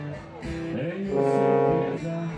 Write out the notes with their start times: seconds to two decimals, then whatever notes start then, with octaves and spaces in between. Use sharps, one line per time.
1.11 C#3 C4 G#4 A#4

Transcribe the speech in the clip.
Tenho certeza